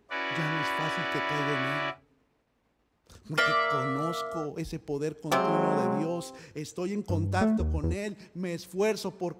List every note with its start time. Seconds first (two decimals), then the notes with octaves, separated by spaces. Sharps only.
0.10 C#4 E4 F#4 B4 D5
3.38 A#3 D5 E5
5.32 C3 F#3 G#3 C4
7.09 G2
7.41 A3
7.60 D#2
7.84 E2